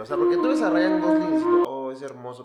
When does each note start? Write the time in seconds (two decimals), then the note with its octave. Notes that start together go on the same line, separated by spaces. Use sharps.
0.10 F#4
0.14 F4
0.39 D#4
1.42 F4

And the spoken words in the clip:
O sea, porque tú ves a Ryan Gosling diciendo, oh, es hermoso.